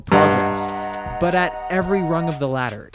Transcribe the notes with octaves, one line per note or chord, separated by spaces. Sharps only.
G2 D#5 F#5 A#5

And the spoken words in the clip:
progress, but at every rung of the ladder,